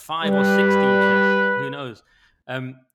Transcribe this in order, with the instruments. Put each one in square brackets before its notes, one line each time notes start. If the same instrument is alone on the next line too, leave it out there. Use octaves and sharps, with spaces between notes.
[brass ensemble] G3 [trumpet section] B4